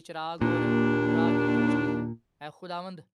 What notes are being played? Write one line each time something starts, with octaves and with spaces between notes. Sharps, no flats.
D#2 A#2 D4